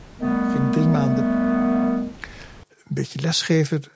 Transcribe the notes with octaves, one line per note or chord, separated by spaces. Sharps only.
D#3 G3 A3 B3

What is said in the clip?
uh, ging drie maanden een beetje lesgeven.